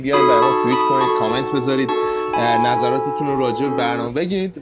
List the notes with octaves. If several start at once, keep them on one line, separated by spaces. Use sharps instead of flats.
D#4 F#4 A4 B5 D#6
A5 C#6
B5 D#6
D#4 F#4 A4 A5 C#6
D#4 F#4 A4 A5 C#6
G#5 B5
D#4 F#4 A4
C#4 F#4 A4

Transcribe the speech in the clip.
بیاین برای ما توییت کنید کامنت بذارید. نظراتتون رو راجع به برنامه بگید.